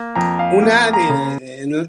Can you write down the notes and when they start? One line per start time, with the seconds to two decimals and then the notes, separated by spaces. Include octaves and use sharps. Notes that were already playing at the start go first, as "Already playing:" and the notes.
Already playing: A#3
0.15 F2 A#5
0.39 F5
0.62 A#3
0.93 A#5
1.09 C#3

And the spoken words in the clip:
Una de,